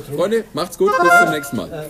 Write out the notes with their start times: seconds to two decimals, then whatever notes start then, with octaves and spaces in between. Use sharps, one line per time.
0.87 G#4
0.92 C5
0.98 F4
1.04 C5
1.10 F5